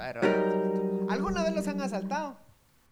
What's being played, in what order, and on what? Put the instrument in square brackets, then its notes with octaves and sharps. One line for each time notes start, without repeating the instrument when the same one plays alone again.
[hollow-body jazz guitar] F#3 G3 D#4 A#4